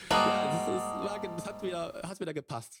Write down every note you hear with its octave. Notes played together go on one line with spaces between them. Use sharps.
G#2 G3 A#3 F#4 A5 D6 D#6